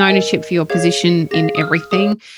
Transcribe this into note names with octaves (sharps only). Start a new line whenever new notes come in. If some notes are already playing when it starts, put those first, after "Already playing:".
Already playing: G#5
A#4 D#5
G#4 C#5 F5 G#6
C#7
G#4 F5 A#6
D#6
F6
G#4 C#5 F5 D#6